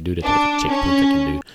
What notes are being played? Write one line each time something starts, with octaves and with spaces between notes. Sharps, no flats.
D4
C#4